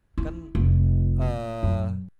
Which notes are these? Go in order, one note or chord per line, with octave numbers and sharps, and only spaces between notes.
E4
F1
F#2